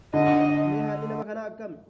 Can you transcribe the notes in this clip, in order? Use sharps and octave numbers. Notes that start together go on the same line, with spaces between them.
D3 D#5